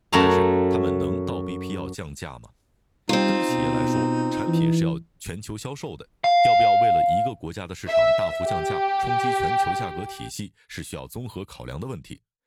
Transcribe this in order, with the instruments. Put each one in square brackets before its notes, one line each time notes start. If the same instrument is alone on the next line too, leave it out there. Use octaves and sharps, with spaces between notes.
[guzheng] F#2 A3 F#4 A5 A#5
[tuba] G3 [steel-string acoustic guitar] C4 F4 [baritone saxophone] D#4
[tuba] B2
E3
[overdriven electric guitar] F5
[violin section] E5
G4